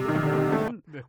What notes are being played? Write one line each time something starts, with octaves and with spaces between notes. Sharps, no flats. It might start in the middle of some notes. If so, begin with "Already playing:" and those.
Already playing: C3
D#3
D3
D#3
A3